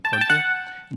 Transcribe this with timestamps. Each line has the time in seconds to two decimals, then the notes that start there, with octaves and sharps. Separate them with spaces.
0.05 A5
0.13 G5
0.21 A5
0.30 F#5